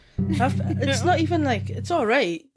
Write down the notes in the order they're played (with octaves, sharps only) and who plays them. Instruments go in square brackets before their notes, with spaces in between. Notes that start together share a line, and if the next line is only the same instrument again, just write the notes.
[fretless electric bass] G2 C3 F#3 G3